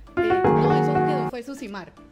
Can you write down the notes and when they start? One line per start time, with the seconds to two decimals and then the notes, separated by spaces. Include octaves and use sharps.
0.17 F4
0.30 F#4
0.44 D#3 F#3 A#3 G#4
0.64 G#4
0.70 F#4
0.95 F#4